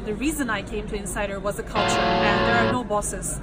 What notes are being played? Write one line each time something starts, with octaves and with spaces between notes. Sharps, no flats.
A2 F#3 F4